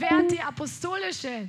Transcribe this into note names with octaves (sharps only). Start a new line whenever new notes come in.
F#5
D#4
F4